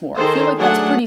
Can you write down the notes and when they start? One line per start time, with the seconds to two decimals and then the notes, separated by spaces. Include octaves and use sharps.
0.15 D#3 G#4 A4 C5
0.57 F#3 A3 D4 G#4 F#5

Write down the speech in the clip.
more. I feel like that's pretty